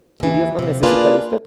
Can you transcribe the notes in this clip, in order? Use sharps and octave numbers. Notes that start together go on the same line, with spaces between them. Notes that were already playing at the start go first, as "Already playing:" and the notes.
D#2 E3
C3 F3
A#3 D4 F4 G#4 B4 D5